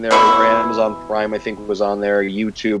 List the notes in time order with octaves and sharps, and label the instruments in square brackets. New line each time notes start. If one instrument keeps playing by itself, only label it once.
[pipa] B2 E3 E4 C#6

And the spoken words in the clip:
there, or Amazon Prime, I think was on there, YouTube,